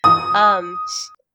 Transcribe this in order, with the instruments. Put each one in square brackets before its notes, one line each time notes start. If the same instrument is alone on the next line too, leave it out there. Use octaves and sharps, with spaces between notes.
[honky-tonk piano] D#6